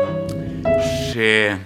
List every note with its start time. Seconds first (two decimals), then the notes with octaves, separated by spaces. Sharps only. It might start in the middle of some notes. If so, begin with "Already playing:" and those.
Already playing: G2 C#5
0.08 E3
0.27 G#1
0.46 G#1
0.65 E2 E5
0.84 C#3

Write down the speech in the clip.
Și